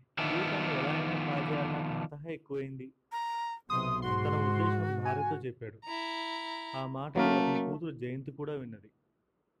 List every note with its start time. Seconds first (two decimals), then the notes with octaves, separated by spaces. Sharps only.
0.19 D#3 F3 B3 D4 E5
3.12 A#5
3.70 B1 C3 C6 D#6
4.02 G#2 F#4 C6
5.05 G#5
5.84 E4 A#5
7.16 F#3 A3 A#3 C#4 A#4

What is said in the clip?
కిరీటాన్ని ఎలా అయినా కాజేయాలన్న తహతహ ఎక్కువైంది. తన ఉద్దేశం భార్యతో చెప్పాడు. ఆ మాటలు అతని కూతురు జయంతి కూడా విన్నది.